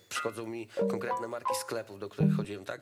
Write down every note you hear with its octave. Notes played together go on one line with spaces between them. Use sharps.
D#6 F6 F#6 B6 C7 E7
G3 A#4 C#5
C5 F#5 B5 D6
C5 G#5 B5 C6
D#3 G3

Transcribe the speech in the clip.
Przychodzą mi konkretne marki sklepów, do których chodziłem, tak?